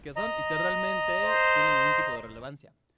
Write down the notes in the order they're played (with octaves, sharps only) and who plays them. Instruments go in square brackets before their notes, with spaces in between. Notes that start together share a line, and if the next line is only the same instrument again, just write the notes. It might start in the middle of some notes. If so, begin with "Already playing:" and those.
[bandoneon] D#5 A#5
[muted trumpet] C5